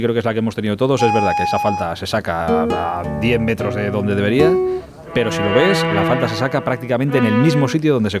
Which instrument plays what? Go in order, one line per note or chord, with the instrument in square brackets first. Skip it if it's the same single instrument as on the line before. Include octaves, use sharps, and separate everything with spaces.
[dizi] G#5
[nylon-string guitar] A#3
G#4
D2
B2
F#4
[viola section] E3
B3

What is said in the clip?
creo que es la que hemos tenido todos, es verdad que esa falta se saca a 10 metros de donde debería pero si lo ves, la falta se saca prácticamente en el mismo sitio donde se